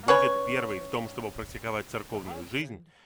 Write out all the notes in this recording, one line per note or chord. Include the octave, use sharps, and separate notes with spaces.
C#4 B4 C#5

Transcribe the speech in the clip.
будет первой в том, чтобы практиковать церковную жизнь,